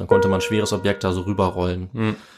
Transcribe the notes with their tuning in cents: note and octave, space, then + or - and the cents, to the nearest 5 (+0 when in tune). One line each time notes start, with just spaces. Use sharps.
A#4 +30